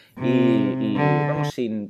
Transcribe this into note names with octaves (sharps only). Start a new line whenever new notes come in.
C3
D3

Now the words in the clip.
y, y vamos, sin